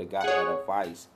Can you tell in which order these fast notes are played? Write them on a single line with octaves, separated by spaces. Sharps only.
F#5 G#4 C#5